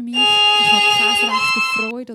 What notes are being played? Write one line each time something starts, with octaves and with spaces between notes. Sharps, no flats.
G#4 F7
C6 E6